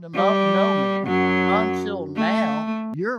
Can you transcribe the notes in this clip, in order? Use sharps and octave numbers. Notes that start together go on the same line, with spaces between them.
G3
F#2 F#3
A3